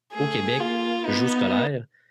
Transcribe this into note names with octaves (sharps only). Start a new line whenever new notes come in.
A3 G#4
A#3 F4
B3 D#4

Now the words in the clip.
au Québec jouent scolaire.